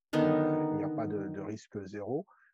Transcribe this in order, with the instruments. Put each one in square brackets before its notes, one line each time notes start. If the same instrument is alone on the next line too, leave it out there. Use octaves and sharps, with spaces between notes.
[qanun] D3 D#3 B3 D#4